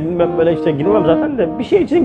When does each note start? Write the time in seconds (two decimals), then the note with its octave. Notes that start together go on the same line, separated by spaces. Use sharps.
0.18 C4 F4
0.49 A#3 D#4
0.80 A#3 D#4
1.43 A#3 D#4